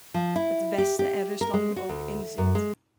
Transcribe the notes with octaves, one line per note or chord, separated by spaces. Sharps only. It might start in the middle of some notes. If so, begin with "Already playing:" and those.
F3
E4
G4
G4
A#4
G#3
F#4
D2
F#2
G#3